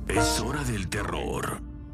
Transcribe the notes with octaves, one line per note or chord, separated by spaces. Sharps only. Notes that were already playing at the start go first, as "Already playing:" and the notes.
D#4 A#4 F5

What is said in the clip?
Es hora del terror,